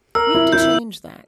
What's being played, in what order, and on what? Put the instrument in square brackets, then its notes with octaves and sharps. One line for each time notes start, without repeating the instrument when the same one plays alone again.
[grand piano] A#4 [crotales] E6
[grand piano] E4
[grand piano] E4 [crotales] G6